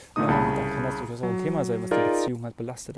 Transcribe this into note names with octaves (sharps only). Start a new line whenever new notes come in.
A#2 D3 A3 D#4 D#6
C2 C#3 A5 B5
F#3
D#4 F4 G#4 A#4 D5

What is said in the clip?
ähm, dann kann das durchaus auch ein Thema sein, was die Beziehung halt belastet.